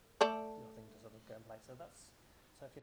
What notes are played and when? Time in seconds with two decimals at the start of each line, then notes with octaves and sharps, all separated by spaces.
0.21 A3 A4 D5